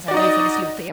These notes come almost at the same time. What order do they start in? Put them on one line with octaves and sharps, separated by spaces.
D5 F#4 D#4 D#5